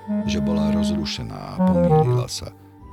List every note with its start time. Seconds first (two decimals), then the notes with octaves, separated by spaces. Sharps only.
0.09 G#3
0.23 G#3
1.59 F#3
1.74 F3
1.89 D#3
2.03 B2